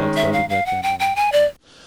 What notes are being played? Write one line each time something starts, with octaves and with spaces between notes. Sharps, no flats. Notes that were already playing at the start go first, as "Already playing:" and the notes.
Already playing: D#3 G#3 C#4
E5
F5
F5
F#5
G5
G5
G#5
D5